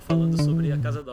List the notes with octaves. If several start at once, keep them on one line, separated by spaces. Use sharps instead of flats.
E3
D3
E3
D3
A#2